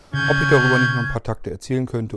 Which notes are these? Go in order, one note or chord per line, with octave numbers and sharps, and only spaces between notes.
C#3 C#4 G6 G#6